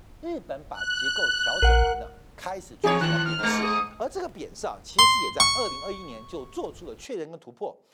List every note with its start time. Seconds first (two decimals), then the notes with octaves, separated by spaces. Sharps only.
0.73 F#6
1.62 A#1 A#4 F#5
2.84 E2 D#4 G#4 C#5
3.01 D#3 F#6
3.26 F6
3.39 G#2 G#3
3.62 D#6
4.99 C6
5.40 C#6